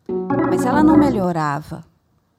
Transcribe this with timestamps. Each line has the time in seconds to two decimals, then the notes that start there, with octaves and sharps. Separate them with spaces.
0.09 F#3
0.30 B2 C#4
0.39 E4
0.44 C#4
0.51 F#3
0.59 C#4
0.73 C#2 B3
0.89 C#4
0.94 B2 E4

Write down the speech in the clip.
Mas ela não melhorava.